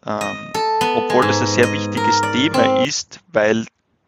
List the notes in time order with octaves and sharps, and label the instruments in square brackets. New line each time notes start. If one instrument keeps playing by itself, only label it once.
[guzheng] D#5
A4
B3
G#3
G#2
D#5
A#4
D5
C4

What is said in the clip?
Ähm, obwohl das ein sehr wichtiges Thema ist, weil